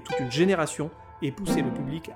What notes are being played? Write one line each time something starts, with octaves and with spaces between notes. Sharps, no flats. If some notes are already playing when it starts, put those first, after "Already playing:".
B4 G5
E3 G3 A#3 C4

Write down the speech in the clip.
toute une génération et pousser le public